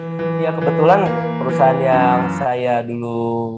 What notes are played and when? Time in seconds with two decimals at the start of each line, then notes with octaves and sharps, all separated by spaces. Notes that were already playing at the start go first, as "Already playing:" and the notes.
Already playing: E3
0.19 E3
0.61 E3
1.06 A#3
1.49 E3
1.92 F#2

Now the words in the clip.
Iya kebetulan perusahaan yang saya dulu